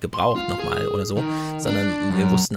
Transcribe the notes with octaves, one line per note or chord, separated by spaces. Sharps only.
C6
F4
G#4
D#3
D4
F#2